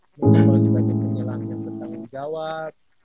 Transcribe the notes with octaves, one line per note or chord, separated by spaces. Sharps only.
A2 E3 G#3 C#4